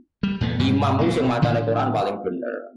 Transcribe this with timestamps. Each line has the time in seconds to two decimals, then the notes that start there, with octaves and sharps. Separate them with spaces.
0.23 G3
0.41 E2 A#2 A3 B3
0.59 G2 B2 G3 G#3
0.99 B2 F#3 A#3
1.13 B2
1.42 A2 D3 F3